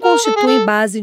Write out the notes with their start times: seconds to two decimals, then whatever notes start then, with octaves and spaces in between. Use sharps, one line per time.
0.03 A#4
0.25 A4
0.36 G#4
0.47 A4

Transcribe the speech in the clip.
constituem base